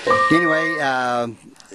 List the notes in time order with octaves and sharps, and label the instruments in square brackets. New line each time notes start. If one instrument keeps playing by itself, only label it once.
[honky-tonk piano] C5 D6 [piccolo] A#6